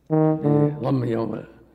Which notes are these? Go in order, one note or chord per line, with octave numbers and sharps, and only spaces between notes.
D#3
D3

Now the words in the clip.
بضم يوم